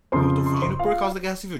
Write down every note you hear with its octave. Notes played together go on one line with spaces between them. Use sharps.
F2 C#3 F3 C5 C6
C6
C#6
C5 C6
F4 F5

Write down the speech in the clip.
eu tô fugindo por causa da guerra civil.